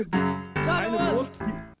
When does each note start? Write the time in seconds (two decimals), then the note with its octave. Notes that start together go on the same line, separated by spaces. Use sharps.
0.13 F#2 C#3 F#3
0.56 G1
0.99 F#2 C#3 F#3
1.40 A1